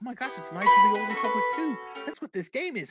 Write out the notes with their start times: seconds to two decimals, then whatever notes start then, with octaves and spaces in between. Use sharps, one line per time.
0.24 B3 E4 G4
0.61 C#6
0.66 B3 E4 G4 B4 B5
0.94 B4 B5
1.09 C#4 F#4 A4 B5
1.17 C#6
1.24 B4 B5
1.52 C#4 F#4 A4
1.95 A3 C#4 G4